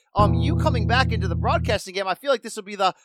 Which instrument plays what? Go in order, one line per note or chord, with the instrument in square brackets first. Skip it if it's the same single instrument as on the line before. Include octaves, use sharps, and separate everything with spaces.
[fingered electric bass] E2 A#2